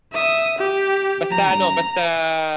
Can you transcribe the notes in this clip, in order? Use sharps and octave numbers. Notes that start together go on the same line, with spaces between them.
E5 D#6
G4
A#5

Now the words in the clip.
Basta ano, Hmm. basta